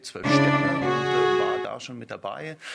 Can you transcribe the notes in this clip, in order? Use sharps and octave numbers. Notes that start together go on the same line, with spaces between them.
C#3 D4 E4 D5
F#4 G#4